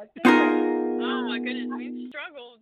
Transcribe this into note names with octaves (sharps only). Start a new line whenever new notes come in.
B3 D#4 F4 G#4 A#4